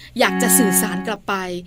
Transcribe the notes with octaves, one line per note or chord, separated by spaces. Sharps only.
F#3 C#4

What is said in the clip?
อยากจะสื่อสารกลับไป